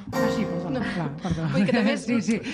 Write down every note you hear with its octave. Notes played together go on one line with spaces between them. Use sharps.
A#1 F#2 D#3 A#3 C4 A#5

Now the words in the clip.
Ah, sí, perdona, no. clar, perdona. Vull que també és... Sí, sí.